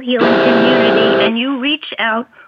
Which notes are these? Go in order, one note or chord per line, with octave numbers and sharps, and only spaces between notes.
E4 G4 G#4 C5 E5